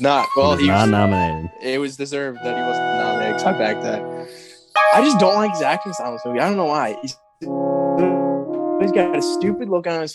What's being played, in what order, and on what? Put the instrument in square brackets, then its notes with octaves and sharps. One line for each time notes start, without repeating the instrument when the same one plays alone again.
[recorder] C6
C#6
B4
F5
G4
E5
A5
[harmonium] B2 E3 [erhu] F#5
[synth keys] D#5 G#5 C#6 D6
[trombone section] C#3 F3 C#4
D#4 F4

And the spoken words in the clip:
not. Well, he was, he was not nominated. It was deserved that he wasn't nominated. Cause I back that. I just don't like Zach this movie. I don't know why. He's he's got a stupid look on his